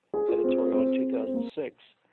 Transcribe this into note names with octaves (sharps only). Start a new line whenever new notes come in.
G#4
F4
C4
C4
C4
A#3